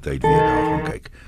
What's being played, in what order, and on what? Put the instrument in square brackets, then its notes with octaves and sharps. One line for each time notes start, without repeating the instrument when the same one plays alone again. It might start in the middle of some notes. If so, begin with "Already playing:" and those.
[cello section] D#3 [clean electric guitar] A4